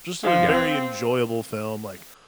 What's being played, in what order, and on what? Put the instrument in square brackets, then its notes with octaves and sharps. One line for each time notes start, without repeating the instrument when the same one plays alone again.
[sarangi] F3
C4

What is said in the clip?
Just a Yeah. very enjoyable film. Like